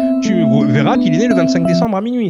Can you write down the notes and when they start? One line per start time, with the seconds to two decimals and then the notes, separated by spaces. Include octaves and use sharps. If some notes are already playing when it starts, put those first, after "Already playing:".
Already playing: B3 C4 E5
0.25 A3
0.61 D4
0.95 B3
1.31 C4 E5
1.65 F3 E5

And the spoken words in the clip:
Tu verras qu'il est né le 25 décembre à minuit.